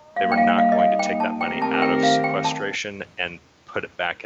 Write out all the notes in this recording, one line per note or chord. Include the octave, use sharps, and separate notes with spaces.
G3 A#3 D#4 F5
G5
F5
F5
D#5
F5
G5
A5
D#3 A3 C4 G4 A#4 G5
A5
G5
F5
G5
A5